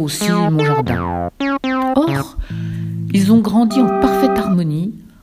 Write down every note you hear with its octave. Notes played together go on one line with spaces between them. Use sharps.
G#3
A4
F2
C#4
C4
C#3
A2 E3
G3 G4 E5 D#6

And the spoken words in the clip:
aussi mon jardin. Or, ils ont grandi en parfaite harmonie,